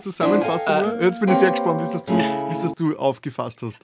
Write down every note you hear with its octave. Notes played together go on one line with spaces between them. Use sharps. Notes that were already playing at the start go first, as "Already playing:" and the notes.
F3 B3 D4 E4
A4 D#5 F5 G5 G#5
A#3
A#3 C4 G4 B4 C#5 G5
C#3 A3 E4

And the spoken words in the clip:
Zusammenfassung Äh, war? Jetzt bin ich sehr gespannt, wie das du, wie das du aufgefasst hast.